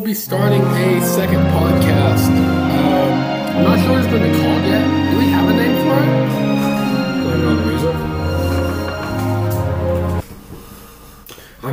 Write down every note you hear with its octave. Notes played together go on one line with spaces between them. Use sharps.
C3 F3 G#3 C#4 G#4
C3 F3 A#3 C5
F2 D#3 F#3 C4 C#5
G#2 D#3 F#3 C4 F5
F2 D#3 F#3 C4 F5
C#3 F#3 C4 D#4 F#5
C#3 G#3 D#4 F5
F#2 C#3 F3 C4 D#4 D#5
F#2 D#3 A#3 D#4 C#5
F#2 C#3 F#3 C4 D#4 A#5
F#2 C#3 G#3 C#4 A#5
C#3 F3 C4 D#4
C3 D#3 G#3 C4 D#4
C#3 G#3 C#4 D#6
C3 F#3 C4 F6
F2 D#3 A#3 D#4
D#2 D#3 A#3 D#4
F2 C#3 F3 F6
C#3 G#3 D#4
G#2 F3 C4 D#4
F2 C#3 F3 G#3